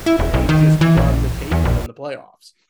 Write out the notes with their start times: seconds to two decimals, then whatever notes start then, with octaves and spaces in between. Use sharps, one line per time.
0.06 E4
0.19 E1
0.34 B1
0.49 D#3
0.81 E3
0.97 A#1
1.51 E2
1.65 A#1